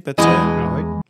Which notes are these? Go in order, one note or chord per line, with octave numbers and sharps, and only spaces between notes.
E2 E3 G#3 D#5